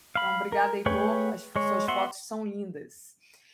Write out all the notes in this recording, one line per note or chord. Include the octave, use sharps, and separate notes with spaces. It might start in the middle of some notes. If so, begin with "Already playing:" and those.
F5 B5
A#4
A3 G#4 B4 C#5 G5
G#3 C#5
B3 F#4 E5 F#5 C6